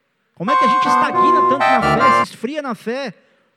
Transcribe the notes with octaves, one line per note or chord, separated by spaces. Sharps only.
C5 F#5 C#6
B3 D4 C5 F#5
B2 F4
D#5 E5 F#5 G5 A5
D2 D#3 D5 E5 F6
A#2 C5 D5 F5 F6